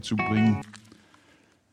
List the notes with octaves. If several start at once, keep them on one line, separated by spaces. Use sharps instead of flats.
E2 F#4
F#4
C#3